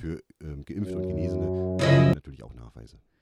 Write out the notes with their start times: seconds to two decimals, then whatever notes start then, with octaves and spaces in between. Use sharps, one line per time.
0.83 F#2
1.79 F#2 C#3 F3 E4 D#5